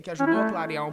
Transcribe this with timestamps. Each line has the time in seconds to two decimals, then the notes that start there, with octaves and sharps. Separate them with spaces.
0.19 C#4
0.27 E4
0.34 A3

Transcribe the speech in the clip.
que ajudou a clarear um